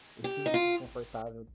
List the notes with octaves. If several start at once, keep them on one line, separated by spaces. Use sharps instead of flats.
G4
D#4
F4